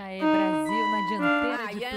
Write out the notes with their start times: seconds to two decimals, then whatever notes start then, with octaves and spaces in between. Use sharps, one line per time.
0.21 D#4
0.67 B5
1.20 D4 F5